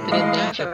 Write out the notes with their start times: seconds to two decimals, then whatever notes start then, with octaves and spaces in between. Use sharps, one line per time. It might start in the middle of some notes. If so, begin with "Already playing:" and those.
Already playing: A2
0.12 G#3 D#5 F5